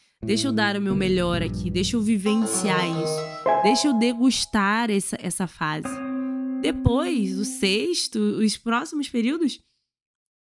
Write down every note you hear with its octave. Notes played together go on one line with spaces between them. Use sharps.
A2
B1 D3 A#3
D1
A#1 G2
C4
A2
F#3
D#3
C4
D#3
E5
C5 E5 G#5
C4 C#5 D#6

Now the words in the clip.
Deixa eu dar o meu melhor aqui, deixa eu vivenciar isso, deixa eu degustar essa, essa fase. Depois, o sexto, os próximos períodos,